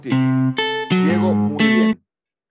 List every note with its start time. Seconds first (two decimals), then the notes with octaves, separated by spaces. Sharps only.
0.12 C3
0.58 A4
0.92 F#3
1.09 G#2
1.60 A3